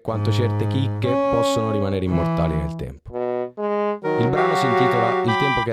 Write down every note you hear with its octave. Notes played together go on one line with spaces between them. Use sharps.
G#2
C#4
E3
B2
G#3
D#3 F#3 A#4
F#4 G4 F5
G5 B5 D6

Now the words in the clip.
quanto certe chicche possono rimanere immortali nel tempo. Il brano si intitola Il tempo che